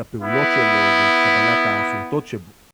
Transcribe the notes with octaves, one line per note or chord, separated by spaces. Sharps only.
B3 E4